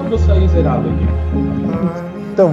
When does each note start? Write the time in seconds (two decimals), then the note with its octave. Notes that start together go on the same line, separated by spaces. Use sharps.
0.15 D#2
0.53 D#3 G#3 C#4 G#4
0.92 D#2
1.32 D#3 G#3 C#4 G#4